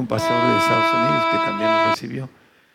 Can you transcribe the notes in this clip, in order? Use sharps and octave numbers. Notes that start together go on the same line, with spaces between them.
E4
E4